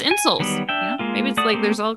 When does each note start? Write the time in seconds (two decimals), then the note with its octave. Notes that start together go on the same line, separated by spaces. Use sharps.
0.11 G#5
0.40 D#3 F#3 G3 B3
0.69 D4 E5 G5
0.99 G#3 A#3 F4
1.37 A3 F#4 D5 D#6
1.53 A3 A#3 C4 G4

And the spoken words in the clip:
insoles, you know? Maybe it's like there's all